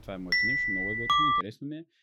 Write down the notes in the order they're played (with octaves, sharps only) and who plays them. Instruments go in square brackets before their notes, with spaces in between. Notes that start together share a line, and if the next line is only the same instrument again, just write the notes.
[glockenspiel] B6
D6